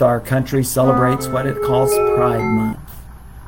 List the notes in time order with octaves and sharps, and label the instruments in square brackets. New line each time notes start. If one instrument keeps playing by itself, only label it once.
[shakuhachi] B3 [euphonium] C4
[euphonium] C3 [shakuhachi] A4
[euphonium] G#4
[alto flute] F#4 [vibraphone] D#5
[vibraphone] A3